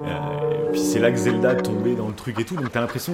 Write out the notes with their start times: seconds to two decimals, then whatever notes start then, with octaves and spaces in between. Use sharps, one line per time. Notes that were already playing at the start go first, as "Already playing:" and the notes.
Already playing: D3 D5
0.15 A#5
0.41 A#4
0.67 F#3 D4
0.94 D5
1.20 E4
1.46 B4
1.73 E4